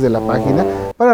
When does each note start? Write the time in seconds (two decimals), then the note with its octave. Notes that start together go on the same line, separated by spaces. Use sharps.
0.12 A2
0.43 G2